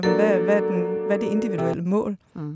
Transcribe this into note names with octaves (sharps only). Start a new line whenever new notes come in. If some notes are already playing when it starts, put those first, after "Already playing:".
F#3 A#3 D4 A4
C3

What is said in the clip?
hvad, hvad, er, den, hvad er det individuelle mål, mm.